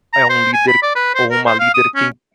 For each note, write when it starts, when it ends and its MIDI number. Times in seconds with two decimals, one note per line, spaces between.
0.13 0.26 82
0.29 0.53 72
0.53 0.65 80
0.68 0.82 83
0.82 0.92 74
0.95 1.13 71
1.15 1.25 72
1.31 1.40 70
1.46 1.58 72
1.60 1.72 77
1.74 1.87 87
1.95 2.06 61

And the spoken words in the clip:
é um líder ou uma líder que, tem,